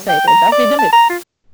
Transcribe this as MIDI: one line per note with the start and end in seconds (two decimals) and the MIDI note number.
0.09 0.27 79
0.28 0.51 82
0.52 0.77 74
0.79 0.90 81
0.93 1.05 82
1.09 1.17 65